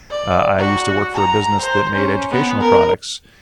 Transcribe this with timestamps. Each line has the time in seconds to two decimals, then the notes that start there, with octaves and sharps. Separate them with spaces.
0.10 D5
0.58 F#4
1.14 A#5
1.61 C5
1.95 C#4
2.31 B3
2.61 A#4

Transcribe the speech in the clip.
uh, I used to work for a business that made educational products